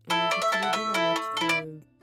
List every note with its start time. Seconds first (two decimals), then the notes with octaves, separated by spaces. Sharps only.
0.10 E4 A4
0.31 A3 D5
0.42 E5
0.52 E4 A4 A5
0.63 F#5
0.73 A3 E5
0.94 E4 A4
1.16 A3
1.37 E4 A4
1.49 D5